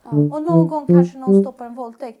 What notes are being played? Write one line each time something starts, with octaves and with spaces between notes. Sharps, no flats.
D3
E3
F3
G3